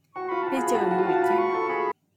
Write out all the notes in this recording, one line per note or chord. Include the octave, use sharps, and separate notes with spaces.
F#4 C#6
F4 B5
F#4 A5
G#4 B5
F4
F#4
A5
F4
F#4
F4
F#4 A5
F4
F#4 B5
F4
C#6
A4
G#4 B5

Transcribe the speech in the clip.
bây giờ người cha nói,